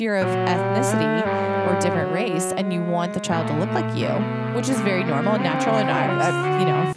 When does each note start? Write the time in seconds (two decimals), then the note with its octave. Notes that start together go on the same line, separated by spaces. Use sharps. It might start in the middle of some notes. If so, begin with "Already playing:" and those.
0.22 A#2 F#3
0.56 G3
0.90 A3
1.25 G#2 G3
1.94 F#3
2.28 F#3
2.63 G#3
3.32 A#2 A3
3.67 A3
4.01 B2 A3
4.70 C3 A3
5.05 A#3
5.39 C#3 C4
5.48 D3
5.58 C#3
5.67 D3
5.76 C#3
5.85 D3
5.96 C#3
6.08 F4
6.43 D3 F#4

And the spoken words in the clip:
you're of ethnicity or different race and you want the child to look like you, which is very normal and natural. Of and I, I, you know, if